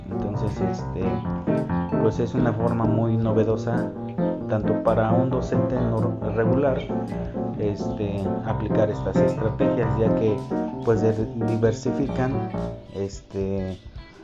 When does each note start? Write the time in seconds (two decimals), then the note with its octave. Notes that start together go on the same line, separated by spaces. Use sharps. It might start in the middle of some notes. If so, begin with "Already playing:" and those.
0.11 A#2 F#3
0.34 C2
0.56 A#2 F#3
0.79 C2
1.01 A#2 F#3
1.25 F2
1.47 C3 D#3 A3 D#4
1.69 F2
1.92 C3 D#3 A3 D#4
2.14 F2
2.37 C3 D#3 A3 D#4
2.60 F2
2.82 C3 D#3 A3 D#4
3.04 A#2
3.27 F3 A3 C4 D#4
3.50 A#2
3.73 F3 A3 C4 D#4
3.96 A#2
4.18 F3 A3 C4 D#4
4.40 A#2
4.63 F3 A3 C4 D#4
4.86 A#1
5.08 A2 F3 C4
5.31 A#1
5.53 A2 F3 C4
5.76 A#1
5.98 A2 F3 C4
6.21 A#1
6.44 A2 F3 C4
6.66 A#1
6.89 A#2 F#3 A3 C4
7.11 A#1
7.34 A#2 F#3 A3 C4
7.57 A#1
7.79 A#2 F#3 A3 C4
8.02 A#1
8.24 A#2 F#3 A3 C4
8.47 C2
8.69 C3 F3 C4 D#4
8.92 C2
9.15 C3 F3 C4 D#4
9.38 C2
9.60 C3 F3 C4 D#4
9.83 C2
10.05 C3 F3 C4 D#4
10.28 C3
10.50 F#3 A#3 D#4
10.73 C3
10.95 F#3 A#3 D#4
11.18 C3
11.41 F#3 A#3 D#4
11.63 C3
11.86 F#3 A#3 D#4
12.09 A#1
12.31 A2 F#3
12.54 A#1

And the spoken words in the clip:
Entonces, este, pues es una forma muy novedosa tanto para un docente regular este, aplicar estas estrategias ya que pues diversifican este,